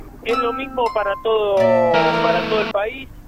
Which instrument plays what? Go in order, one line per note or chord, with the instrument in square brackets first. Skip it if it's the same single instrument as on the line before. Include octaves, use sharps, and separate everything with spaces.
[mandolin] C4 C#6 E6
C6
[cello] A#2 E5 [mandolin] D5 D6
[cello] E3 [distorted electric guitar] A3 A#3 [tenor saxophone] A#4